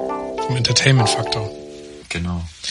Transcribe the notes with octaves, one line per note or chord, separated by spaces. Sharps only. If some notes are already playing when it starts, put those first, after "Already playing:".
Already playing: C2 C3 E3
D4
A4
B4
D2 D3 F3 G4
A4